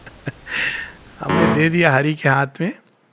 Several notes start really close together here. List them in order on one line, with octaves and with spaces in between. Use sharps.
F#2 A3 E3 A2